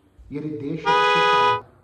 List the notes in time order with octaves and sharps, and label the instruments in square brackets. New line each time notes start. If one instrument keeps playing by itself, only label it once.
[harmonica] G#4 B4